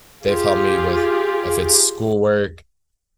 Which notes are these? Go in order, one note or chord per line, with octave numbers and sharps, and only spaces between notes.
F4 G4 G#4